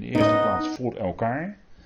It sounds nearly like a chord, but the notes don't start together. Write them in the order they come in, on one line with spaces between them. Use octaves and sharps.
D#4 B3 D#5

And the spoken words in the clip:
de eerste plaats voor elkaar.